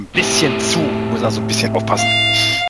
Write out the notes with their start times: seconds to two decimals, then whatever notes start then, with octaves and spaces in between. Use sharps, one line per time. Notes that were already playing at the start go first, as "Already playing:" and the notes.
0.15 A2 C4 G4
1.97 F5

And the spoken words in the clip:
ein bisschen zu, muss also ein bisschen aufpassen.